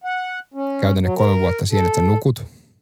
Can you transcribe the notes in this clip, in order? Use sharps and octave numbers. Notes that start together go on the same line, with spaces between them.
F#5
C#4
F#3
A#4
A4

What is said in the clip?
käytä ne kolme vuotta siihen, että sä nukut,